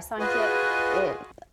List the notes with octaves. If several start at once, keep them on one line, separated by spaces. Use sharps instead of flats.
F4 F#4 G#4 B4 D#5 G#5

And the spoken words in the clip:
Sanki e,